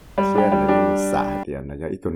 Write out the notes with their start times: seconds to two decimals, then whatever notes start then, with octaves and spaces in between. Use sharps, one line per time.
0.18 G3
0.35 D4 G4
0.52 G3
0.69 D4 G4